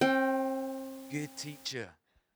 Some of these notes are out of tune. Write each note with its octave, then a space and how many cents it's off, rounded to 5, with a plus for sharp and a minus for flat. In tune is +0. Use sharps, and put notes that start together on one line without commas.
C4 +35 G5 +0